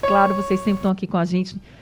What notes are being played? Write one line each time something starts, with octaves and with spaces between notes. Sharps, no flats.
C#5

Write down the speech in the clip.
Claro, vocês sempre estão aqui com a gente,